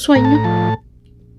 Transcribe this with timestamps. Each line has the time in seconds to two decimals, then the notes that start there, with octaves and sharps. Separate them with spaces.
0.15 A2 A#5
0.25 A5
0.35 A#5
0.44 F3 A5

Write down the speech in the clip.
sueños.